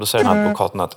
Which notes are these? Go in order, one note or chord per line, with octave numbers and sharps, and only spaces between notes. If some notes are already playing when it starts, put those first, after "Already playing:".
G#4
B3
G#3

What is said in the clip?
då säger den advokaten att